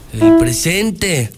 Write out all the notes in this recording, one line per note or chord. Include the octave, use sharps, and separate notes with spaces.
E4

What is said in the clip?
El presente.